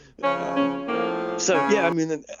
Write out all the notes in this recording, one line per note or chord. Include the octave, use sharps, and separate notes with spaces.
C#3 F3 C#4
C#4
A2 F3 A#3
C#3 E3 C#4